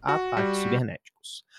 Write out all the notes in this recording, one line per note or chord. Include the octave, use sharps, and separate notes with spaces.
F#4
G3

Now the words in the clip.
a ataques cibernéticos.